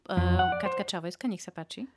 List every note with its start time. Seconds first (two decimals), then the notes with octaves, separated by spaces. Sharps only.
0.17 F2
0.39 F#5
0.52 D5
0.66 C5